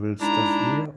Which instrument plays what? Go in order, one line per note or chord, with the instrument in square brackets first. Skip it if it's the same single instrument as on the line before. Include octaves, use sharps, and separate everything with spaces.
[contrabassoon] G#2 [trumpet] D4 [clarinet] E4 [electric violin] A#5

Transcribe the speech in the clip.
willst, dass wir